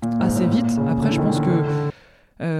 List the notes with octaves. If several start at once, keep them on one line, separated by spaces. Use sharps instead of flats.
A#2
G#2
A2
A#2
C#3
D3
E3
D#3
D3
D3
D3